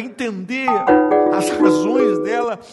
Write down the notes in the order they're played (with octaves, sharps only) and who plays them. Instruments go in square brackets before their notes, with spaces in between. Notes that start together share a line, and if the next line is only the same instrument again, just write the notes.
[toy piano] G5 A5 D#6
D#4 F4 B4 C#5 F#5 B5
G#4 D5 F#5
F4
D#4 F#4 B4
G#4 B4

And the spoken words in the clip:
entender as razões dela